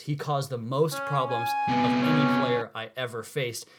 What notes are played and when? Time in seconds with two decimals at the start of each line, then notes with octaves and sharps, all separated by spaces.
0.92 C#4
1.29 G#5
1.69 C3 B3
2.01 C#4